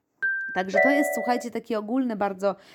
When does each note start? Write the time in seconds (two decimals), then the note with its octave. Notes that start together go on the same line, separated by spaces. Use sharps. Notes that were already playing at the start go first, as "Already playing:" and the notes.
0.22 G6
0.74 C#5 D5 E5 F#5 B6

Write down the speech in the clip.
Także to jest, słuchajcie, taki ogólny bardzo